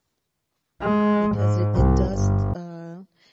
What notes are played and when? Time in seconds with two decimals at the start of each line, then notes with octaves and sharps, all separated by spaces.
0.82 G#3
1.36 G#2
1.75 C2
2.14 G1